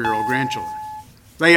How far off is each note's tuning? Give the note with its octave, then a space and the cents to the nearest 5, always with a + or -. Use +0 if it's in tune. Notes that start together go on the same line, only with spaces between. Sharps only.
A5 -45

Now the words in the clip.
year old grandchildren. They